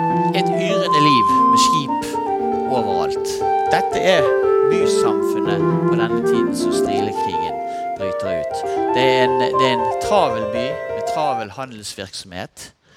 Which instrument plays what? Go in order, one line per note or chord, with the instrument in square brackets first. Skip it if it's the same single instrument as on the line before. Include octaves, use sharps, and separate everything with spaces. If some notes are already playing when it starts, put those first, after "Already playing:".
Already playing: [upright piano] E3 [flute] A5
[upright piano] F3
[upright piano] G3 [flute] G5
[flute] E5
D5
C6
[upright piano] C4
A#3
C4
[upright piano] D4 [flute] A#5
[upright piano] A#4
[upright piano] A4 [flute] A#5
[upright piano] G4 [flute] G5
[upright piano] A#3 [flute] G5
[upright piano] A4
A#4
A4
G4
A4
[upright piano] A4 [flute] G5
[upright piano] A#4
[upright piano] A4 [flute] F5
[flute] D5
[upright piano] G4
[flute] C5
[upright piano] G4 [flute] A4
[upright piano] A3
G3
[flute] A4
E4
F4
E4
[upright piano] E3 [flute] F4
[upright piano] E3 [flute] F4
[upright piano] F3 [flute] E4
[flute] F4
F4
[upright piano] A#3 [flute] F4
[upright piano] A#3 [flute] G4
[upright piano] C4 [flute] F4
[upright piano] D4
[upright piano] E4 [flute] F4
[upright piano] F4 [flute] G4
[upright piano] G4 [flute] F5
[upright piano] A4 [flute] G5
[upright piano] A#4 [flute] A5
[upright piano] A#4 [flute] A5
[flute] F5
[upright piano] A#4 [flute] D5
[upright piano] C5 [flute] E5
[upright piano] A#4 [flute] G5
[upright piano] G4 [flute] F5
[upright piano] E4 [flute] G5
[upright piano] F4 [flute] A5
[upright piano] G4
C5
[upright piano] D5 [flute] C6
[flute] A#5
[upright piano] C5 [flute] A5
[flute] F5
[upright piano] A#4
C5
C5
D5
[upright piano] C5 [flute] E5
[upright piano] C5
A#4
[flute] F5
G5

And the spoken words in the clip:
et yrende liv med skip overalt. Dette er bysamfunnet på denne tiden som strilekrigen bryter ut. Det er en, det er en travel by med travel handelsvirksomhet